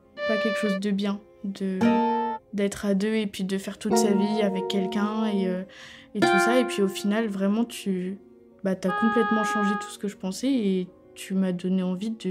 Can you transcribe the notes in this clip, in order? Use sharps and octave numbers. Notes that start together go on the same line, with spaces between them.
D5
A#3 A4 A#4 D#5
A3 F#4 A#4 F5 A#5
F4 G5
G#4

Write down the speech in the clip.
pas quelque chose de bien de d'être à deux et puis de faire toute sa vie avec quelqu'un et, euh, et tout ça. Et puis au final, vraiment, tu bah, as complètement changé tout ce que je pensais et tu m'as donné envie de